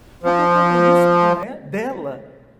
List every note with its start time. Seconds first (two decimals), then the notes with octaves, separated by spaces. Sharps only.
0.23 F3